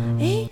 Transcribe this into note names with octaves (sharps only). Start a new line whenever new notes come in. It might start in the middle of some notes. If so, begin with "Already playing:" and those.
Already playing: A#2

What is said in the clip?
：‘诶，